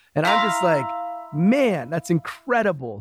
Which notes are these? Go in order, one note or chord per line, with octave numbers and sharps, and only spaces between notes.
E4 F5 A#5 C6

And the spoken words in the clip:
And I'm just like, man, that's incredible.